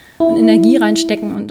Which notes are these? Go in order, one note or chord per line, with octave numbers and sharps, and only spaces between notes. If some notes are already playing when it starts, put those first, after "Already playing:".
E4